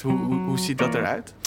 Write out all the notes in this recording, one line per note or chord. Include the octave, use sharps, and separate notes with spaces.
F#3
F#3
E3 A#3 F4 A#4 C#5 D5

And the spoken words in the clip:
Hoe, hoe, hoe ziet dat eruit?